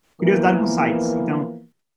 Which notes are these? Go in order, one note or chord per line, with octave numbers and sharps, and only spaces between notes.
E3 F3 A#3 B3 A#4